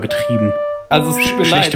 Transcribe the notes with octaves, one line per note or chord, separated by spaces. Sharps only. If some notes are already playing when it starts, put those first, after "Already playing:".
D5
B3